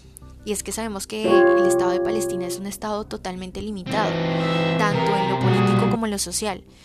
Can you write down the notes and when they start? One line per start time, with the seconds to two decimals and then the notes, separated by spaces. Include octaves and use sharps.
1.24 F4 G4 C#5
3.87 E3 C4 D#4
4.39 E5
4.91 C3 A#4
5.41 B1 A#2 G3 F#4 G#4